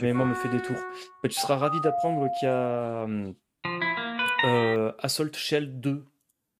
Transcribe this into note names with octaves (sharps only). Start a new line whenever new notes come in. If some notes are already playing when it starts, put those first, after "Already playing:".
F#4
G5
D#6
F5
F3
E4
A#3
B4
A#5
G4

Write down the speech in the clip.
mais moi me fait des tours. tu seras ravi d'apprendre qu'il y a Assault Shell 2